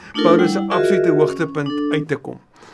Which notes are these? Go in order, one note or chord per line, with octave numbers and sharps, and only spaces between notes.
A3 D4 D#4 F4 A4 A#4
G3 E4 F#5
F4 F#4 G#4 A#4 D#5 E5
C#4
D4 A4